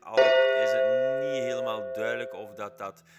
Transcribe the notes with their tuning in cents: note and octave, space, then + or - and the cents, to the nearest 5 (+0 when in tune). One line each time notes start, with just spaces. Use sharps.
G4 +45 C5 +0 E5 +0